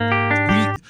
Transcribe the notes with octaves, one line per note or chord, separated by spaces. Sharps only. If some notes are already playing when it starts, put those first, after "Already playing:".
Already playing: G#2 A#3
G4
D4
G4